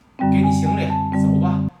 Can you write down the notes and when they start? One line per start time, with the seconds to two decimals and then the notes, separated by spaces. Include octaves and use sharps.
0.19 F#2 D3 G3 C4 G5
0.43 G#5
0.66 G#5
0.90 A5
1.12 F#2 D3 G3 C4